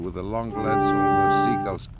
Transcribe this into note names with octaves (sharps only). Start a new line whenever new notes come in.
C#2 G2 D4 G4